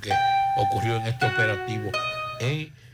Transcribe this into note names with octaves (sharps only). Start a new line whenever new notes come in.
G5
F#4
D#5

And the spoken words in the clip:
que ocurrió en este operativo en